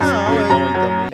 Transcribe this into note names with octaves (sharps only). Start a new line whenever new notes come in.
F#2
F#2
F#2 A#5
F#3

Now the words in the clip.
não, perdão é- aí também.